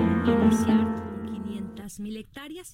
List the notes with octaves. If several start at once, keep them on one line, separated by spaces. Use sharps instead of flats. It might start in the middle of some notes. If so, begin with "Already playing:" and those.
Already playing: F2 E3 A3 A#3
A#3
A3
A3